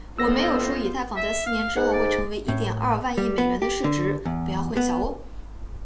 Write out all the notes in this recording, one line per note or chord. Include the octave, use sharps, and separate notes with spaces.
F2 A2 B3 F4 C5 E6 A#6
E5
F5
G#2 F#5
D5
A2
G3
B3
G4
D3
E2
B3